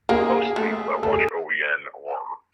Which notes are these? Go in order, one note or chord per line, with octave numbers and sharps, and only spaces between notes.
A#3 G#4
A3
A3 A4
G#4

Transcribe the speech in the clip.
most of the people that watch OAN are